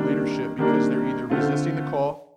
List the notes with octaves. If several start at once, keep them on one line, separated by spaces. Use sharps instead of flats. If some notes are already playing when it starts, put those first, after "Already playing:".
Already playing: C3 D#3 G3 A#3 D4
C3 D#3 G3 A#3 D4
D3 A3 C4 F4